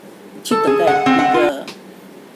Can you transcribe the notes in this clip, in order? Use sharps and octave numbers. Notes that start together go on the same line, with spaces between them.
A4
G#4
F#5
C4
F#5
F4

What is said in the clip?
去等待你的。